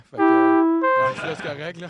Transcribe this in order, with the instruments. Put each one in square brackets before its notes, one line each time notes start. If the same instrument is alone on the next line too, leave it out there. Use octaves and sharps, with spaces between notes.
[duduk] E4 [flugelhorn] G4
[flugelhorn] C5